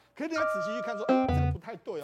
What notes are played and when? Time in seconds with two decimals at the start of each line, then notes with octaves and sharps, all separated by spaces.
0.36 D#5 D6 F6
1.09 C4
1.28 E2 C#3 B3